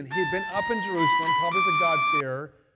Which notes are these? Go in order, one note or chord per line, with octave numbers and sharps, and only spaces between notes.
A5
A#5
B5
B5
D6